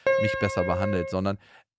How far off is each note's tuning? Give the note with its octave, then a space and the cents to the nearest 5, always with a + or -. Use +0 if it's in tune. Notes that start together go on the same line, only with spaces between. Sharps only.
C5 +40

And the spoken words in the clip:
mich besser behandelt, sondern